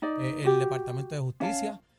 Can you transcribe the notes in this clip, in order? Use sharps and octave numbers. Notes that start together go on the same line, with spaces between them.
D#4 D5 D#5
F#4 G4
C#4 F5 A5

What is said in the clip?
eh, el Departamento de Justicia?